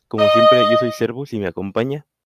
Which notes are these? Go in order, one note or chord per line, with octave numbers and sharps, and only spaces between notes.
D#5